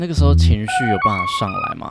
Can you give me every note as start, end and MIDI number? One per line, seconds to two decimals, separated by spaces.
0.17 0.54 40
0.68 1.01 78
1.02 1.44 85
1.47 1.71 87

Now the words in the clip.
那个时候情绪有办法上来吗？